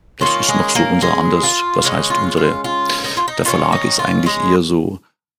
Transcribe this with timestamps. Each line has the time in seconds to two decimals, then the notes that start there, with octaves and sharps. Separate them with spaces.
0.21 D#3 A#3 C#4 F4
0.48 G#3 G#4
0.75 A#3 A#4
1.02 G#3 G#4
1.43 F4
1.83 C#3 G#3 C#4 D#4
2.10 F4
2.37 F4
2.64 F4
3.04 D#4
3.17 F4
3.28 D#4
3.45 D#3 A#3 C#4 F4
3.72 D#4
3.99 F4
4.26 G#3 G#4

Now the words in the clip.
das ist noch so unser anders, was heißt unsere, der Verlag ist eigentlich eher so